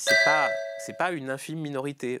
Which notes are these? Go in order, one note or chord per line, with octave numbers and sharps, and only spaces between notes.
C#5 E5 G6 B6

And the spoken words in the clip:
pas pas une infime minorité.